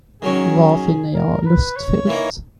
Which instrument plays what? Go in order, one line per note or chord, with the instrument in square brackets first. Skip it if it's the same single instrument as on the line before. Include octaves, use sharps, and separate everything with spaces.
[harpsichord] D#3 F#3 C#4 [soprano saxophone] G#4
[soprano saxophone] A#4
A#4
B4
C#5
[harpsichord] E3 A#3 D#4